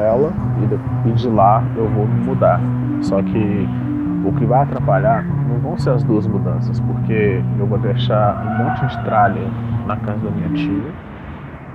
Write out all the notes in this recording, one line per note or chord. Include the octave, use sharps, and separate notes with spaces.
G#3
B2
C4
B2
G#3
B2
C4
B2
F#3
B2
B3
D4
F#3
B2
B3
D4
F3
C#3
A#3
C#3
F3
C#3
A#3
C#3
F#3
B2
A3
B2
F#3
B2
A3
B2
G3
A#2
A#3
A#2
G3
A#2
A#3
A#2
A3
E3
D4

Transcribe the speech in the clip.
ela e de lá eu vou me mudar. Só que o que vai atrapalhar não vão ser as duas mudanças, porque eu vou deixar um monte de tralha na casa da minha tia,